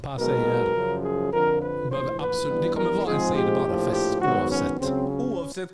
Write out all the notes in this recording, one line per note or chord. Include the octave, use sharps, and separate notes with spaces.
B1 B2 G#3 A#4
F#2 C#3 F3
G#4
F2 D3 F3 A#4
B4
A#1 A2 E3 C5
B4
G2 E3 G3 B3
A#4
G#2 F3 G#3 C4 G#4
G4
A#1 A2 F3
G4
G#2 D#3 F#3 B3 F#4
C#4
C#2 C#3 F#3 C4
C#4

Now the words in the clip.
Pa säger, behöver absolut, det kommer vara en säg det bara fest oavsett. Oavsett